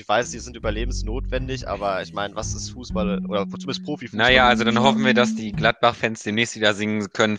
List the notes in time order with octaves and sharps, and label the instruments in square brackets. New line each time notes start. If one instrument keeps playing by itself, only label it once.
[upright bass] E3 A#3
C#2
F#1
B2
E2
C#2 G#2
F#3
A3
D#3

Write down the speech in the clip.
Ich weiß, die sind überlebensnotwendig, aber ich meine, was ist Fußball oder zumindest Profifußball? Naja, also dann hoffen wir, dass die Gladbach-Fans demnächst wieder singen können.